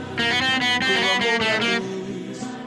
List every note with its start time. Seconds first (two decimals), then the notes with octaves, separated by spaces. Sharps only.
0.19 A#3
0.31 B3
0.41 C4
0.61 B3
0.82 C4
0.95 A#3
1.01 B3
1.21 A#3
1.41 A3
1.61 A#3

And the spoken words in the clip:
pelo amor à luz,